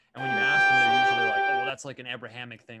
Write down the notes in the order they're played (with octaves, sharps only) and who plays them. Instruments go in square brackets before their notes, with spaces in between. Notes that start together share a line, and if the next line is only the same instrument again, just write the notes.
[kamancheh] G4 G5